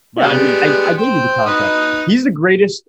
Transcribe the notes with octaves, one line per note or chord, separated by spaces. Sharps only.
G3 G#3 B3
C5 G5
D#4 B4 D#5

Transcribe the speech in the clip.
Yeah, I, mean, I, I, gave you the context. He's the greatest.